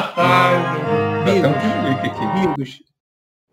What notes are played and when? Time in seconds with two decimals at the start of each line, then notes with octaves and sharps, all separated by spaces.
0.16 C3 F3 A#3 C6
0.48 G#5
0.81 G#2 D#3 A#3 F5
1.14 F5
1.47 G#2 F3 G#3
2.12 D#2 C#3 G3 A#5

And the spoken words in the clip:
Bigos, um aqui. Bigos,